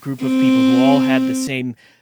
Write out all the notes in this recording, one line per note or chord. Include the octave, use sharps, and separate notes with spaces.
C4